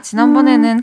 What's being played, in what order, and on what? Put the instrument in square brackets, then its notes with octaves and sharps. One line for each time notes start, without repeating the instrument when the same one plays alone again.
[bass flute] D4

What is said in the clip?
지난번에는